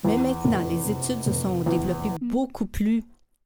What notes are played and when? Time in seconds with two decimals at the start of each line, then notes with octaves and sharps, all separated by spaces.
0.05 E2
0.45 F1
0.85 C3
1.26 F1
1.66 E2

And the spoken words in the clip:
Mais maintenant, les études se sont développées beaucoup plus